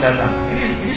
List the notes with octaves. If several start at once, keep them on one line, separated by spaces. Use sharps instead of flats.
C#4 F#4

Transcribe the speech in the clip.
datang. Ini ini